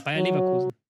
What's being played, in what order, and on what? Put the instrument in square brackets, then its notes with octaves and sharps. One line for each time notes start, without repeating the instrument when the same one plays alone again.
[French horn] F#3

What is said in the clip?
Bayer Leverkusen.